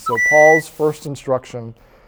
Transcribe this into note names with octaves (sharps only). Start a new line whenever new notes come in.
E6
B5
B6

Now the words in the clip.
So Paul's first instruction